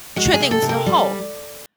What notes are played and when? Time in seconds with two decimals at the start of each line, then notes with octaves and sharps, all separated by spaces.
0.16 G#3 F#4
0.34 G#4
0.40 C3
0.51 A4
0.62 C3
0.69 A#4
0.86 G3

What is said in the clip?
确定之后，